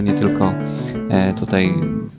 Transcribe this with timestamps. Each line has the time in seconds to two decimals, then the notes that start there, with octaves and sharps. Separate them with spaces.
0.08 D3 B3 D4
0.26 A3 B3 D4
0.43 D3 C#4 E4
0.60 A3
0.78 B2
0.95 A3
1.13 B2
1.29 A2
1.48 A2
1.65 E3
1.82 A3